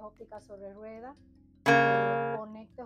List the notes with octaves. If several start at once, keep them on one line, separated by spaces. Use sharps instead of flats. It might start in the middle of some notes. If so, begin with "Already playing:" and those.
C#3 A#3